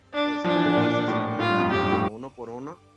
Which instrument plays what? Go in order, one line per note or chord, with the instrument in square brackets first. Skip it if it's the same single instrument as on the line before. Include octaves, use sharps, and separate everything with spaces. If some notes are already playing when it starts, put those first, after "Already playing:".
[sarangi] D4
[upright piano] F3 [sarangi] D4
[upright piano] E3
D3
A#2
A2
[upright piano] A2 [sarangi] F4
[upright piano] G2
F2
[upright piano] F2 [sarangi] G4
[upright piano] G2
A2